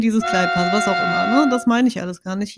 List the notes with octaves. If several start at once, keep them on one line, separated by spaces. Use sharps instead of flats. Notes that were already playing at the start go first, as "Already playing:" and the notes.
F#4 F5 F6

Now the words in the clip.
dieses Kleid passe“, was auch immer, ne? Das meine ich alles gar nicht.